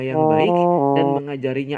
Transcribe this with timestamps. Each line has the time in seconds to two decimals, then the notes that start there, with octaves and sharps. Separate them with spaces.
0.13 D#3
0.46 F3
0.78 C#3